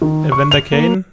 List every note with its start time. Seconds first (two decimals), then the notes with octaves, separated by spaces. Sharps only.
0.02 D#3
0.32 C#6
0.51 F7
0.72 A#3